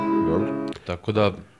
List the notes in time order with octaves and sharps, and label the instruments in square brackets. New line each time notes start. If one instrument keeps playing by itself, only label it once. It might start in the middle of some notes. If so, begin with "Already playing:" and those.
Already playing: [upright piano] C#3 G#3 [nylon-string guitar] E4
[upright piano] G#3
C#3